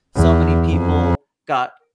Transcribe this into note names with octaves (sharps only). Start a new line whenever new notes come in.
E2
F2